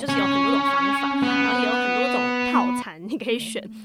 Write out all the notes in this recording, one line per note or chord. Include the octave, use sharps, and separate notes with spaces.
C#4
B3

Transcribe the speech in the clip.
就是有很多种方法，然后也有很多种套餐你可以选，